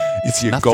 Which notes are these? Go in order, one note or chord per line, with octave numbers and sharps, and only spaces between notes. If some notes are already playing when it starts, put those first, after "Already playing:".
Already playing: E5